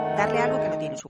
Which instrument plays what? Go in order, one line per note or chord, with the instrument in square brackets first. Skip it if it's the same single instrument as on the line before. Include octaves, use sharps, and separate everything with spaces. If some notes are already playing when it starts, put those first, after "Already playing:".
Already playing: [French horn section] D#3 A3 D#4 [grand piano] F#5 A5
[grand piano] A4
G#4
D#5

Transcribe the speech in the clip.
darle algo que no tiene en su